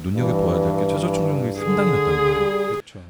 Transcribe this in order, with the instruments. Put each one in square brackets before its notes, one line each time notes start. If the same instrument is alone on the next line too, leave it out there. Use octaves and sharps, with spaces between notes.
[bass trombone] G2 [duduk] E3
[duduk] D3 [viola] G#4
[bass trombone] G3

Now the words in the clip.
눈여겨 보아야 될게 최저 충족률이 상당히 낮다는 거예요. 그렇죠.